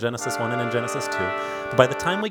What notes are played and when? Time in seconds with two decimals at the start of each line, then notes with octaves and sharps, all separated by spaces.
0.18 A3 D4 G4 F5
0.50 F5
0.80 D#5
1.11 E5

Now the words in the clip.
Genesis 1 and in Genesis 2. But by the time we